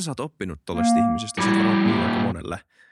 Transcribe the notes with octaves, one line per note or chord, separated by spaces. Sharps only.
A#3
G3 E4 F#4 G4
A#2 G4